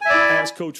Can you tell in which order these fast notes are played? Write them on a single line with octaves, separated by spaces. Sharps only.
G#5 E5 D5 E4